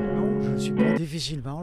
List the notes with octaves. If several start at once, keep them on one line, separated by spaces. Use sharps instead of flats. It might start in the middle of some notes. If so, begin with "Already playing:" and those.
Already playing: C#3 G#3 C#4 F#4
A3 C#4 F#4 B4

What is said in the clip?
Non, je supporte difficilement.